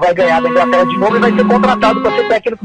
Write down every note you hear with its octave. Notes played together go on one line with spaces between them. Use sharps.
B3 C#6
F#3 G#3
C4
G#4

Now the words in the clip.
vai ganhar da Inglaterra de novo e vai ser contratado para ser técnico